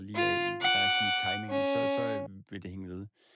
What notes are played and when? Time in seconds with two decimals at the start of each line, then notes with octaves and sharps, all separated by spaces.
0.15 F4
0.61 F#5 D6
1.49 C#4